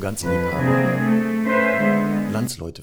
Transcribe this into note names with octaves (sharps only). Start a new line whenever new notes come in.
F2 B4
C3 A#3 C4 D4 G#4
A3
C#4 B4 C5 E5
D3 G#3 B3
G#3